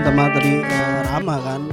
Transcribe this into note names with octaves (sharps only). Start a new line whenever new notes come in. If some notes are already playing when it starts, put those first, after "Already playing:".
Already playing: A3 C#4
G4
C#4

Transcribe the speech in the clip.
sama tadi eh, Rama kan.